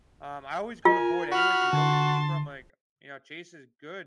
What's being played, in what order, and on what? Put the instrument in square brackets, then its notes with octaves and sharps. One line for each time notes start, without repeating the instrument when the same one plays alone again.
[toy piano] F4 [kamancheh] A#4 G#5
[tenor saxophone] F#4 [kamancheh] B5 F6
[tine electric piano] D3 [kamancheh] A5 C6